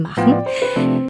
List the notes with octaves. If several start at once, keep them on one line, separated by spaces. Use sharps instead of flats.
A2 F3 B3 F4 G5
D5
C5
B4
C3 F3 A3 C4 D4 F4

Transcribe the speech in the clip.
machen.